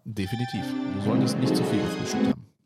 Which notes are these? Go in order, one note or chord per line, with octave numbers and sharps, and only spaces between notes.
G5 A6
C3 D4
A#2 C#3 E3 F#3 G#3 C4
F3 G3 D#4 F#4 G#4 A4
C6 D#6 F#6 G#6
G#3 A3 B3 C4 F#4